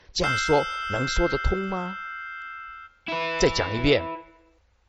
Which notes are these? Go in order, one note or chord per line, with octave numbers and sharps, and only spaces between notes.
E6 F6 G6 C7 E7
E4 B4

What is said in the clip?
这样说能说得通吗？再讲一遍